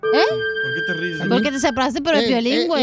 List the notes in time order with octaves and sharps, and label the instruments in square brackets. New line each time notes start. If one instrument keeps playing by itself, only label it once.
[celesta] A4 [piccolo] G6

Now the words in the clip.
¿Eh? ¿Por qué te ríes de mí? Porque te separaste, pero el Eh, violín, eh, güey.